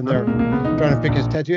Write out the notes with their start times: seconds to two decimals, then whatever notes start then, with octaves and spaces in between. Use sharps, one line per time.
0.14 A#2 G#3
0.27 A#3
0.34 B1
0.39 A#3
0.52 C#3 B3
0.65 D#4
0.71 E3
0.78 D#4
0.89 A#2
1.09 A#1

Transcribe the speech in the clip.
in there trying to pick his tattoo.